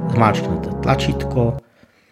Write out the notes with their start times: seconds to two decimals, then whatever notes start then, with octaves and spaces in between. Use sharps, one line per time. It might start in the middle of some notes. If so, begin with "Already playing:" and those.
Already playing: C3 E3 G3 A#3
0.53 C#2 C#3 F#3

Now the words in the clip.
Zmáčknete tlačítko,